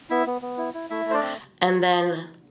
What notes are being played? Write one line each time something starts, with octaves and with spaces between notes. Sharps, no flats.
B3 E4 E5
B3
B3
E4
E4
A3 E4 E5
A3
C5
D4 D5
C4